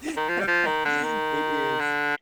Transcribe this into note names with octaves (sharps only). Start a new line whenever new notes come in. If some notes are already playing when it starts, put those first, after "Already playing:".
D#3
F3
G3
F3
D#3
D3
D#3
D3